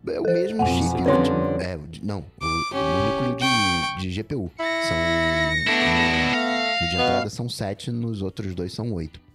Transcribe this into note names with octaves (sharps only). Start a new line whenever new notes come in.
A4 C5
F2 B2 F#5 G#5
D3 G3 C#4 B4 C#5 C6
D6
C#4 G4
G5 C#6
E4 A#6 C#7
A3 B3 D4 E4
A3 F5
B2 B3